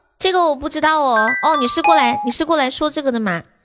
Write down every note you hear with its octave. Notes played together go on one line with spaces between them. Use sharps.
G6
B6
D6
G#5